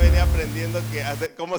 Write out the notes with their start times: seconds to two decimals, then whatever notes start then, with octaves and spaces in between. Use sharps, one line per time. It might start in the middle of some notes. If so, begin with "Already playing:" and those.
0.01 A1 D2
0.43 A2